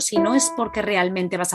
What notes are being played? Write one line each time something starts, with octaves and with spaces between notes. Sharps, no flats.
E4